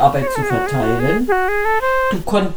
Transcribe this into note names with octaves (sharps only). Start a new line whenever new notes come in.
C#5
C5
A4
G#4
F#4
G#4
F#4
G#4
G#4
F#4
G#4
A4
C5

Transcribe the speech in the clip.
Arbeit zu verteilen. Du kon,